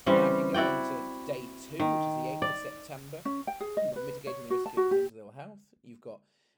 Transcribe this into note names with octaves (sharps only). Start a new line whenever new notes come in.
E3 G3 C4 C#4
E4 F#4 D5 G5
D#3
D5
C#4
G5
G#4
D#5
B4
C#5
F#4
A5
F#4
G4